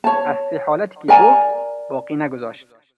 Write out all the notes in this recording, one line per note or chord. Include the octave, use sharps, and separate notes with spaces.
C#5 A5
A#4 D5 G#5 A#5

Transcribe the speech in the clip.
از سه حالتی که گفت باقی نگذاشت